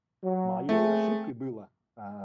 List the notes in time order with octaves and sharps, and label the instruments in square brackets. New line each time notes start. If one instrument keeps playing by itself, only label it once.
[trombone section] F#3
[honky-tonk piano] A3 [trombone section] A#3 C4 G#4